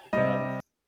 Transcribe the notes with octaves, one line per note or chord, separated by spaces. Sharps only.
C3 G3 D#5